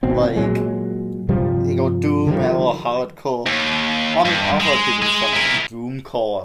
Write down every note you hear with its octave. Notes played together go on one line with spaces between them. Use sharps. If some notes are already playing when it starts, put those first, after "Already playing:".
G#1 B2 C4
A#2 F#3 G#3
G2 C3 F3 G3
D3 D#3 F3 G3
D#2
G2
G#3
G#3
E4 A#4